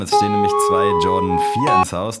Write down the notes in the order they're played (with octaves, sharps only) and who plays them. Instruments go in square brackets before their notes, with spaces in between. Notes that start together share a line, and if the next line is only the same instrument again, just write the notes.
[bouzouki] G#4 [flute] G#5
[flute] C#6
B5
G#5
B5
[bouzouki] F#4 [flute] G#5